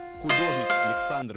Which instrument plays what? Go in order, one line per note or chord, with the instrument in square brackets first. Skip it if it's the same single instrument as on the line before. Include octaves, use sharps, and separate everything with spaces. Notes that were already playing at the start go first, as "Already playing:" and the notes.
Already playing: [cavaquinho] F4 F#5
F4 C5 D#5
F5